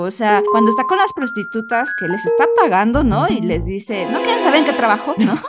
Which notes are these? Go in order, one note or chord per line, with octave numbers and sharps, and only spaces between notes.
G#4
C6
F6
F#6
G#6
A5
A#4
A1
D3
A3
A1
C4 E4 F4 G#4 B4